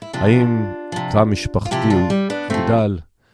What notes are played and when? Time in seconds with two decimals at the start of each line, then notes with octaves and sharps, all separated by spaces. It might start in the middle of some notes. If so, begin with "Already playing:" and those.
0.02 E4
0.13 C3 F3 D4 F4
0.92 C3 F3
1.66 F4
1.71 C3 F3 E4 G4
1.90 D4 F4
2.10 G3
2.30 B3 D4
2.50 C3 F3 A3 C4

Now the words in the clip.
האם תא משפחתי יגדל?